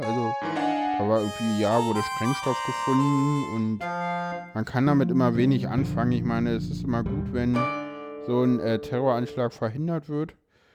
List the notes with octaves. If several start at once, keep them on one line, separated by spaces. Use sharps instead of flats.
C#5 G#5
G#2 D#3 E3
D4 D#5 F5 F#5 G#5
G#4 D#5
A4 A#5
G5 C6
G5 B5 D6
C5 D5 A#5
A4 C6
F3 F5
F3
C3 G3
F#1 A#2 D3 F3
E1 A1 D#2 G3
G#2 D3 D5